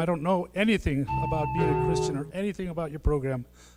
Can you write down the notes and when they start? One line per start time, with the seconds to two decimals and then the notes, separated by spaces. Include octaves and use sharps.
1.08 C2 A5
1.58 B2 D#3 F#4 G#4